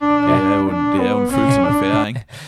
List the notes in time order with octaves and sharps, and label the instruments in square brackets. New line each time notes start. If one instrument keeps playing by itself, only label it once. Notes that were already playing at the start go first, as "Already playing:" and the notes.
Already playing: [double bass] D4
D4
B3
C#4
D4